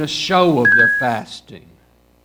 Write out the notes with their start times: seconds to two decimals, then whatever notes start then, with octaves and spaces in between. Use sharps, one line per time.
0.65 G#6
0.72 G6
0.79 G#6